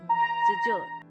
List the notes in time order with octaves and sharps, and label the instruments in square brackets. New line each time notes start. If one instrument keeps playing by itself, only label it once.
[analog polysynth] A#5